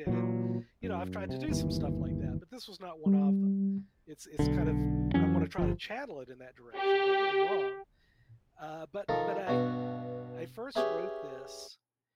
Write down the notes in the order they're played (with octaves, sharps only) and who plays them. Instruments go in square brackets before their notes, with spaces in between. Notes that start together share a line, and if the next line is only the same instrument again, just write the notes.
[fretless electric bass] A#2 E3 F#3
F#2
C3
G1 D#2 E3
[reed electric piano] G3
[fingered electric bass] B1 D3
F2 E3 F#3 C#4
G1 F3
[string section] G4
[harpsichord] D#3 F3 A4 A#4
G2 B2 F#4
C#4 G4 G#4 B4 E5 B5